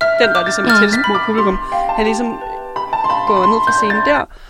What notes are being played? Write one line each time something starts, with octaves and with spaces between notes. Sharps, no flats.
E5 F6
G6
D6
A6
F6 A6
B6
B5
D6
G4 C6
F5 G5
A5
G4
B4
G4 B5
A5
C6
F5 B5
C6
B5
G4 C6
G6
D5
A6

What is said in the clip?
den, der ligesom er Mhm. tættest mod publikum, han ligesom øh, går ned fra scenen der,